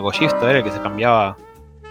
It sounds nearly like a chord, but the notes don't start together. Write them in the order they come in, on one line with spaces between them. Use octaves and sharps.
G3 D#4 C4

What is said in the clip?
Gojifto era el que se cambiaba.